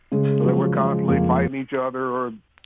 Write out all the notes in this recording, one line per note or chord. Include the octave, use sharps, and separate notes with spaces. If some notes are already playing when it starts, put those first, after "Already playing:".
C#3 G#3
F3 F#3
F3 G#3
F2 A#3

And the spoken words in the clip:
so that we're constantly fighting each other or